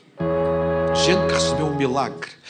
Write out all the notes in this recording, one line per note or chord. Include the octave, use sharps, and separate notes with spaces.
E2 E3 G#4 C#5